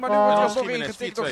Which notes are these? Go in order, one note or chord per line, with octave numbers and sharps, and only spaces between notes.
G#3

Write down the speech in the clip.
Maar nu wordt hij alsnog ingetikt door 4-2.